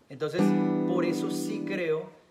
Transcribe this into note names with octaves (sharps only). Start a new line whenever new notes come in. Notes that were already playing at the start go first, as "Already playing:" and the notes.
E3 G3 B3 D4